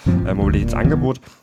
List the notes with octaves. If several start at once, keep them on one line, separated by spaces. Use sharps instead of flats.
F#2 A#2 F3 C4
A#1
F1 D2
E1 A#2
C2 D#3 E3 B3